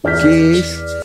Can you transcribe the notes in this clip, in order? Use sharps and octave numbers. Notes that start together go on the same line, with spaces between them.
E2 D5 F6 G6 B6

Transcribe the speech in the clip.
¿qué es?